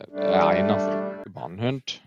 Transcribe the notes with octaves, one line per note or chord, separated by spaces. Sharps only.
G3 A3 D4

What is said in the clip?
er egnet for å bruke bannhund.